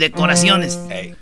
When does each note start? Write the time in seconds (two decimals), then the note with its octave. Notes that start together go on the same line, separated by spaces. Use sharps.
0.13 F3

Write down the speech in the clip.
decoraciones.